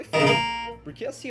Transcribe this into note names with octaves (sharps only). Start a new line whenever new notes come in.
D#3
C#3
A#3